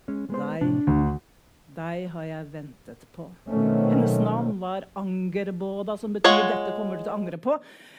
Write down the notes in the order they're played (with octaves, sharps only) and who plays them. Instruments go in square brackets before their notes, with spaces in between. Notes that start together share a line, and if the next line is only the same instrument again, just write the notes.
[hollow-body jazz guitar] G#3 C#4
G#3 B3 C5
[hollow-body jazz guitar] A2 C3 [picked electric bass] D4
[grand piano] D2 [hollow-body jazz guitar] D3
[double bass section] B2 D#3 F#3 A3 C4 C#4
[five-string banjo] G#3 F4 C#5 F#5